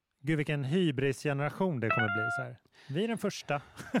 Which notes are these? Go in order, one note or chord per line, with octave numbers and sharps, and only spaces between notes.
E5
F#5
F5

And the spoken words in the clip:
Gud vilken hybrisgeneration det kommer bli. Så här. Vi är den första.